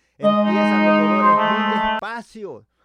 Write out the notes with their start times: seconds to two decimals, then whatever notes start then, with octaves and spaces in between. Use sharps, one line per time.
0.24 G#3 D#5
0.45 D#4
1.23 C5
1.38 A3